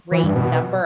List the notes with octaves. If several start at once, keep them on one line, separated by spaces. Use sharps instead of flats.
E3
G2
B2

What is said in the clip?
great number